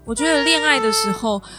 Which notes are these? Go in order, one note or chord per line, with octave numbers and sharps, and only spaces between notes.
A#4
A4